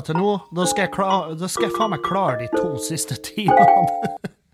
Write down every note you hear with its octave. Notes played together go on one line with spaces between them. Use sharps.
A#5
D4 A4 C5
C6
F4 A#4 D6
D6
C6
D6
D#5
D#4 A4 C5
D4 A4 C5 G5
F5
G5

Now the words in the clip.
til nå. Da skal jeg, klar, da skal jeg faen meg klare de to siste timene.